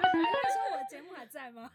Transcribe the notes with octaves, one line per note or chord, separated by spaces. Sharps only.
F#5
E4
A#5
C#5
G5